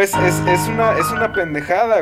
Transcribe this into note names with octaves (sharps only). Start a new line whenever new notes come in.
G#1 G#2 D#3 A#5
A#5
C#6
D#6
F#6
F#6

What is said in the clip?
es, es, es una, es una pendejada,